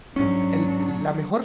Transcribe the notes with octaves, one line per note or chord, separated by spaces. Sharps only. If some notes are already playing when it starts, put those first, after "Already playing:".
G#2 F#3 C#4 D4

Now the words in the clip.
El- la mejor